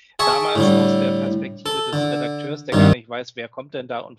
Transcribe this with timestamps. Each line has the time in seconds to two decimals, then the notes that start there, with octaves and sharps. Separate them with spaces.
0.19 G#4 E5 A5 C#6
0.55 A2 D3 G3
1.66 A4
1.93 D3
2.72 G2 C3 D#3